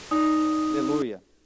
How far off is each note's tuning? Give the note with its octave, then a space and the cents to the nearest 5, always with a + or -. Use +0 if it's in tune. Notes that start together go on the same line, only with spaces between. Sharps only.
D#4 +0 D5 -5 D#6 +0